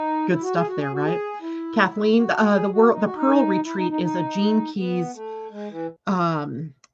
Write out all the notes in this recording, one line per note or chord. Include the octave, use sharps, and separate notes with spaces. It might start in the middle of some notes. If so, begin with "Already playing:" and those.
Already playing: D#4
E4
F#4
G#4
F#4
G#4
F#4
G#4
E4
F#4
G#4
F#4
D#4
F#4
D#4
E4
D#4
D#4
D#4
B3
A3
G#3
E3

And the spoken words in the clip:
good stuff there, right? Kathleen, uh, the world, the Pearl Retreat is a Gene Keys. Um,